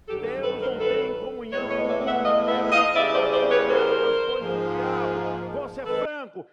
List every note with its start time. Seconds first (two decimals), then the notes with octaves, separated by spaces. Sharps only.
0.08 G2 D#3 F#3 G4 A4
0.26 G4 A4
0.43 A4 B4
0.61 A#4 C5
0.80 A4 B4
1.52 A2 E3 G#3 B3 B4 C#5
1.70 C#5 D#5
1.88 D5 E5
2.06 E5 F#5
2.24 D#5 F5
2.48 E5 F#5
2.72 D#5 F5
2.96 C#3 E3 G3 D5 E5
3.14 C5 D5
3.32 C5 D5
3.50 B4 C#5
3.68 A#4 C5
4.40 G#2 F3 A#3
5.85 D#3 G#3 C4 A4 B4